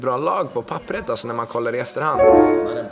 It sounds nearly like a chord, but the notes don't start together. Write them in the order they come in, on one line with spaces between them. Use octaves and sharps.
F#4 C#5 A4 F4 D#4